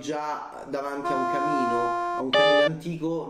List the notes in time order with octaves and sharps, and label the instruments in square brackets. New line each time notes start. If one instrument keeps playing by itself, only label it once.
[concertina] F4
[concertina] G#4 [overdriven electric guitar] D5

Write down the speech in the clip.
già davanti a un camino, a un camino antico